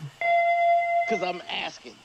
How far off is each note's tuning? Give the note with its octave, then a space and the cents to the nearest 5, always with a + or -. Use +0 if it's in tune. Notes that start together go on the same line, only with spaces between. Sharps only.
F5 -25